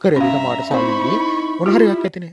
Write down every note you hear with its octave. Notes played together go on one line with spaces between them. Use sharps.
G2 C#4 E5 F5 A#5
C4 D#4 E4 C5 B5 C#6
E4 F4 G4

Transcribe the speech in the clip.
කරේද සමාට සල්ලි? මොනහරයක් ඇතින.